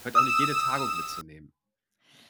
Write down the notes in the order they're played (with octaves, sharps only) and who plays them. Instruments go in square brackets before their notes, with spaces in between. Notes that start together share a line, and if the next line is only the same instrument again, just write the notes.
[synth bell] D#6 E6 E7